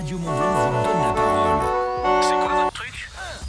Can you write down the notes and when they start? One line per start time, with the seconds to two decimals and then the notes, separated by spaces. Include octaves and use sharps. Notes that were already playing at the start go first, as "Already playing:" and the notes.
Already playing: F#3
0.25 A3 D4 F#4
0.40 D5
0.55 B4
0.70 F#3 A3 D4 B4
0.85 A4
0.99 F#4
1.14 A3 D4 F#4 A4
1.45 A4
1.58 B3 F#4 A4
1.73 B4
2.03 F#3 D4 F#4 F#5
2.48 F#3 D4 F#4 A5